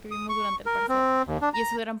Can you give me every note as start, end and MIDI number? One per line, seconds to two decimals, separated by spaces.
0.11 0.26 87
0.29 0.56 85
0.66 0.86 70
0.89 1.22 60
1.27 1.38 39
1.42 1.49 62
1.54 1.76 82